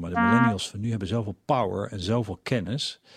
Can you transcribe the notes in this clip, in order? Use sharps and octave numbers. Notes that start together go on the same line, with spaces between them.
A#3